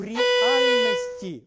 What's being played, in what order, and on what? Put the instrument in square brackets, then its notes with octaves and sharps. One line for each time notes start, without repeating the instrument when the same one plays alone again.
[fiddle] B4